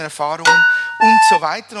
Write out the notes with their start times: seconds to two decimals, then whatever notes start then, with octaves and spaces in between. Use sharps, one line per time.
0.45 A#5 F#6
1.01 A5